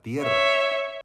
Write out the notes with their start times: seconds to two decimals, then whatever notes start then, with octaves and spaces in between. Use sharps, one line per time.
0.21 C#5 E5